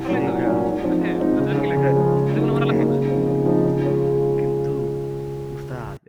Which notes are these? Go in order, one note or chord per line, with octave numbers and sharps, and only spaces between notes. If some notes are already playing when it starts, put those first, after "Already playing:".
Already playing: C2
A#2 F#3 C#4
C2
A#2 F#3 C#4
G#2
F3 C4 D#4
G#2
F3 C4 D#4
C#3
F3 G#3 C#4
C#3
F3 G#3 C#4
C#3
F#3 A#3 D#4
C#3
F#3 A#3 D#4
C#3
F3 C4 D#4
C#3
F3 C4 D#4
C#3
G#3 C#4 F4